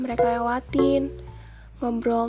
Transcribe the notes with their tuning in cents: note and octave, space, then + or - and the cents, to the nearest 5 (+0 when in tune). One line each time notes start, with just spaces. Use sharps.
B4 +0 F5 +0
F#4 -40 A4 +0 C#5 +0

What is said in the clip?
mereka lewatin, ngobrol